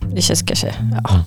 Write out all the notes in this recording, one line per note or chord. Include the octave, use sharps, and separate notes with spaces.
G2 F3
G#2 D3
A#2 A3